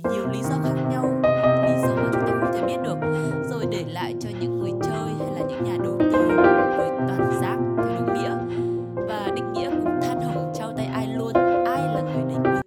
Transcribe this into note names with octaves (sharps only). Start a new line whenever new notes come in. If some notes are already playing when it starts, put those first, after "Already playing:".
A#3 C5
C3
D#3
C3
C3
C4
C3 D#5
C3 D#5
C3 D#5
A#2 C5
A#4
A#3
G4
A#3
G4
C4 F4
C4
D#3
D#3 A#4
C3
A#4
D#3
A#2 C5
A#2
A#2
A#2
A#2
G3
D#3 G4
D#3
C4
C4
A#2
G3
C4 D#4
C5
F3
A#4
C4 F4
G4
C4
C4
C3
A#2 G4
A#2
A#2
A#3 F4
A#2
G4
A#2
F3
A#2
F3
G3 C5
C4
G4
A#2
C4 F4
F3 D#4
F4
C3 F4
D#3
C4
C4
C3
C3
C3
C4 F4
C4
D#3
C4
C3
C3
G4